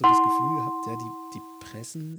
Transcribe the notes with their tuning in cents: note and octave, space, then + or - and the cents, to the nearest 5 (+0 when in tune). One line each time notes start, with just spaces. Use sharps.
E4 -20 F#5 +0 C6 +0